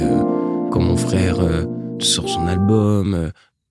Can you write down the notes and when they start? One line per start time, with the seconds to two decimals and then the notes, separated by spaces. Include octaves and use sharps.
0.01 F3 A3 A#3 C4 D4 F4
0.74 B2 F3 A3
1.15 A#3
2.24 G4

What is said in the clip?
Euh, quand mon frère sort son album,